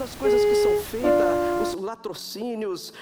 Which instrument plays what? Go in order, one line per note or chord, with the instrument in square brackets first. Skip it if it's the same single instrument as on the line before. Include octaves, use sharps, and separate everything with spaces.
[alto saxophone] G#4
[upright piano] D4 D5 [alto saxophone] F4